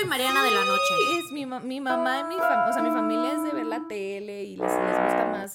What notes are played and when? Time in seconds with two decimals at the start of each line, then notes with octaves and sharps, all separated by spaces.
0.24 D#6
1.90 E4
2.38 E4 B4 F5
2.79 D#4 E4
4.59 B1